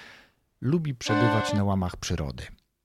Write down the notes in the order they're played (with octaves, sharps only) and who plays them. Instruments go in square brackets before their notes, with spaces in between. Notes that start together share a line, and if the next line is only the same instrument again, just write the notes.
[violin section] D4 [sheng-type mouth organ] C5 F#5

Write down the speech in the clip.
Lubi przebywać na łamach przyrody.